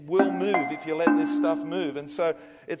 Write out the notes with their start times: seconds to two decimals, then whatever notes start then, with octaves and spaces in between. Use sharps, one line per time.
0.19 C#4
0.54 F#5
1.07 D4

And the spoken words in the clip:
will move if you let this stuff move. And so it